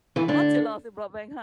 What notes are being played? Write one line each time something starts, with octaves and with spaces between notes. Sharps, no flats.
E3 E4
D3 D4